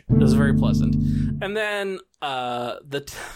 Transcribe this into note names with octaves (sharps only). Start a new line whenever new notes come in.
F#1 B2 D3 A3